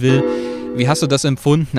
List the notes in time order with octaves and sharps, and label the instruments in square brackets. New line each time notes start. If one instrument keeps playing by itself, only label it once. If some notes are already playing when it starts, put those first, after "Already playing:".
[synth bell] B3 D#4 F4 G4 B4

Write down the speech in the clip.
will. Wie hast du das empfunden?